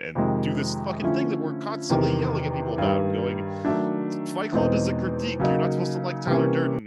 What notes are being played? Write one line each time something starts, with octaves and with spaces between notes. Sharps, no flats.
F2 C3 D#3 G#3
D3 F3 A3 C#4 E4
E2 C3 D#3
G2 D#3 G3
D#3 F#3 A3 D4
E2 B2 G#3 C4 D#4
C#3 F#3 A#3 D#4
C3 E3 G3 A#3 C#4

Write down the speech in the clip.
and do this fucking thing that we're constantly yelling at people about and going Fight Club is a critique. You're not supposed to like Tyler Durden,